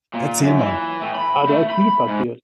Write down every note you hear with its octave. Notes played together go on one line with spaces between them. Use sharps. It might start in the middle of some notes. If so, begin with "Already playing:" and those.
A#2
F#2
E3
A2
B5
A3
B5
G#2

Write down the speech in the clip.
Erzähl mal. Ah, da ist viel passiert.